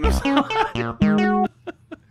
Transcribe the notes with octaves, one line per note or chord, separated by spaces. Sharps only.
C2
C#4
A4
A#2
D#3 G#3
F#4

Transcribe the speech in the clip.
meu salário.